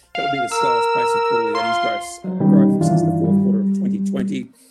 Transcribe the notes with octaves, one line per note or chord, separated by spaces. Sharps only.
F5
A#4 E6
F4 C6
F#3
B2 D#3 G3 C#4 D#4 G4
G2 D#3 E3 D4 E4 F4
G3